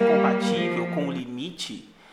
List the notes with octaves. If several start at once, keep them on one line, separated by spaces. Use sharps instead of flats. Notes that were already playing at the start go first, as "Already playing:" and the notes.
Already playing: G3 A#3
F3